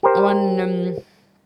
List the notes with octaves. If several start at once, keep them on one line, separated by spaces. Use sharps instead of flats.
G4 A#4 C5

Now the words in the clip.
on mm,